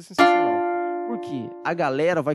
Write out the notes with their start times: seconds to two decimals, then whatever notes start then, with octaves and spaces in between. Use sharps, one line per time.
0.18 D4 F4 F5